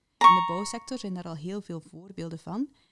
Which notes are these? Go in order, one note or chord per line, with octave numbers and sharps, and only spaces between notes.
A#5 C#6